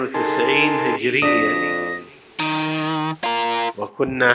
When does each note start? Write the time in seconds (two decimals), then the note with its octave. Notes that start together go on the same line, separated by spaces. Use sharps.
0.14 D#4 A4 A#4 G#5 A5 C6
1.22 F2 D4 D#6 A#6 B6
2.40 D#3
3.24 F4 A#4